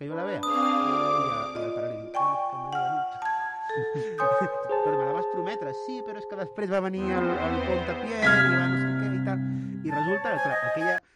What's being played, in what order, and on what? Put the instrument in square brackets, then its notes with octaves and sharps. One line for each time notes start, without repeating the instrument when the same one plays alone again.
[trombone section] D4 [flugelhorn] B4
[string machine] C4 G#4 F5 [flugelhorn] D5 [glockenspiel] D#6
[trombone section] D2 [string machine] D6
[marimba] F4 D5 D#5
D5 G5 G#5 C#6
F#5 F6
A5 G#6
A4
B4 C#5 G#5 C6 D#6 G6
[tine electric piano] G#4 C5 A5
[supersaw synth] E2 B3 C4 C5
[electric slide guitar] G2 C3 [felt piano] F6 G#6 B6
[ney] A5
C#5
C5
G#5
D#5
G#5